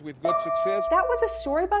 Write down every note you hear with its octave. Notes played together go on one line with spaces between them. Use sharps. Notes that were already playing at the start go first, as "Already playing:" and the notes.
E5 D6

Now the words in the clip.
with good success. That was a story, by